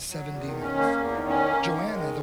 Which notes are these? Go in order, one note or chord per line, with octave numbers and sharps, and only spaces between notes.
F#3
E2
D#3
C#4
A#3
E2
D#3
C#4
A#3
D#3
G#3
D#3